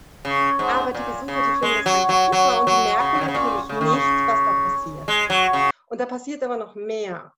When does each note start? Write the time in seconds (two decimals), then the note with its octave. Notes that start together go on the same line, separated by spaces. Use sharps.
0.25 C#3
0.59 G#2
0.95 A#2
1.28 C#3
1.62 G#3
1.86 F#3
2.09 F#3
2.32 F#3
2.67 F#3
3.00 C#3
3.14 F#3
3.21 D#3
3.28 C#3
3.35 A#2
3.69 C#3
3.81 D#3
3.93 C#3
5.08 G#3
5.30 F#3
5.53 C#3